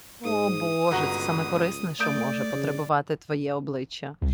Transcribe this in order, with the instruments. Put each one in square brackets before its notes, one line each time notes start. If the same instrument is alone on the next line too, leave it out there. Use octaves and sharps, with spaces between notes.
[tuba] G#2 [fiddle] D#6
[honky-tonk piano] G1 F#4 A#5 [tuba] C#2
[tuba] A3 [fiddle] D5 [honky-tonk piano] D#6 G6 D7
[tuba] C#3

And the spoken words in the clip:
О Боже, це саме корисне, що може потребувати твоє обличчя.